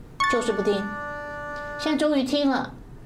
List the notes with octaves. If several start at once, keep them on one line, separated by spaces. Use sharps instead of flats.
D4 D5 C#6 A6